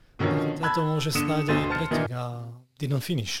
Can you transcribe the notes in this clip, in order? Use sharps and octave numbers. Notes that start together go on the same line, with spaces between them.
B2 D3 D#3 F3 C#4
A5 B5 E6 F#6 G#6
D3 D#6 C#7 E7
D2 B2 D3 C5 A6 D#7
C5 A5 F6 A6 C#7
B2 D#3 E3 D4 D#4